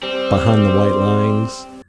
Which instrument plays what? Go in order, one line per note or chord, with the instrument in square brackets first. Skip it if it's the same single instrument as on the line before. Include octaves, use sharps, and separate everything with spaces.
[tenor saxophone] G3 [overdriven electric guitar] C4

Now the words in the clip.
behind the white lines.